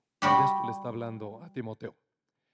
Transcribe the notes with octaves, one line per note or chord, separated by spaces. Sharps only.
G3 F#4 G4